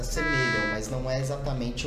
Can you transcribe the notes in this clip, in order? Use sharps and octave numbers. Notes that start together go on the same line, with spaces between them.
E4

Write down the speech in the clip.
assemelham, mas não é exatamente